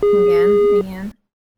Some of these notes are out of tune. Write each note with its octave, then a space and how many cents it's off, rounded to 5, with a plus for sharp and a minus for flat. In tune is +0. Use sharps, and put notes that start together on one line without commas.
G#4 -20